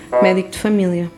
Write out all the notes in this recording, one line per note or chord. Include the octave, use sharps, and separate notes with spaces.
B2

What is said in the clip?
médico de família.